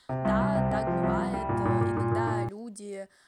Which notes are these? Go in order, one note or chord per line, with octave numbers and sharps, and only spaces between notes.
C3
C2
C2
C3
C3
F3
C2
C2
G3
A#2
A#2
A#2
A#2
A#2
A#2